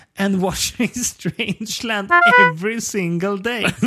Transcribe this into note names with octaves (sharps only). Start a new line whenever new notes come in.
F4
F5
B4